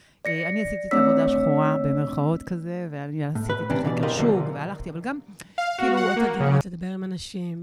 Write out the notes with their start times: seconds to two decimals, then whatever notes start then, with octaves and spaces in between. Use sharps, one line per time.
0.25 D5 A#6 C#7
0.91 A3 C4 D4 C#5 E6 B6
3.35 A2
3.50 B4
3.70 C3 E3 C#4 D4
3.85 B2 E3 D5
4.03 G4 A#4 C5 D5 D#5 F5
4.17 E2 A#2 D3 F#3 A3 A#3
5.58 F5
5.78 F#4
5.97 F#5
6.16 A#3
6.40 C#3